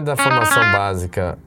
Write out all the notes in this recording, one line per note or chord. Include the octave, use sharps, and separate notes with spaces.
C#4
D#4
D#4
C#4
F4